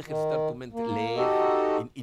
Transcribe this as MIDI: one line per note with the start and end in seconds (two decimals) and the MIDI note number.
0.07 0.48 51
0.74 1.16 58
1.17 1.77 63
1.17 1.77 66
1.17 1.77 67
1.17 1.77 69
1.17 1.77 75